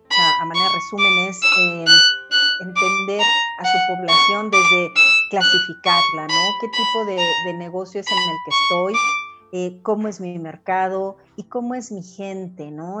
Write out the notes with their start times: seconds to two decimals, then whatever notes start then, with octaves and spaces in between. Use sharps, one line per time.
0.11 B5
0.55 C#6
0.99 D6
1.43 E6
1.87 F#6
2.32 F#6
2.76 D6
3.19 A#5
3.65 F#5
4.09 C#6
4.53 D6
4.96 E6
5.41 F#6
5.86 C#6
6.29 B5
6.73 B5
7.18 A#5
8.07 B5
8.51 C#6
8.94 D6